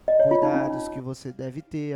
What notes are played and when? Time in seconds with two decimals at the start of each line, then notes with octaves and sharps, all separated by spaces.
0.08 D#5
0.20 C#5
0.31 F4
0.43 D#4
0.54 C#4